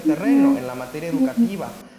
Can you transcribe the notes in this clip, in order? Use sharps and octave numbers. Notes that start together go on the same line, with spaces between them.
D#4
C#4
C#4
C4
A#3